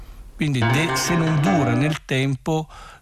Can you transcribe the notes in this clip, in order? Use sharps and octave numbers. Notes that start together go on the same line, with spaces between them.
A#2
C3
C3
C3
G#2
G2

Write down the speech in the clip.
Quindi de, se non dura nel tempo